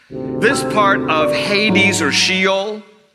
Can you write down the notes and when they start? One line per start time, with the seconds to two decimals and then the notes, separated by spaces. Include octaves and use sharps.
0.11 G#1 D2 C3
0.50 C4 E6
1.20 A#4 D5 C#6
1.68 G#2 F#3 F4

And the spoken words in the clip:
This part of Hades or Sheol